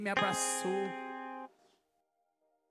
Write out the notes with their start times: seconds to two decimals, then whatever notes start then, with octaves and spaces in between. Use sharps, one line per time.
0.17 C4 G#4